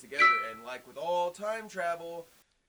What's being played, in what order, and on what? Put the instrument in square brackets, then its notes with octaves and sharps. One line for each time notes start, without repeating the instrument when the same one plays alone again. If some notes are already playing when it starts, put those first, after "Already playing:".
[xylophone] E6 B6 D7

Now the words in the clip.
together. And like with all time travel,